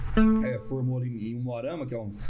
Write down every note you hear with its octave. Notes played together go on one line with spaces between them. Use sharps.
A3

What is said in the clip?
é, formou ali em Umuarama, que é um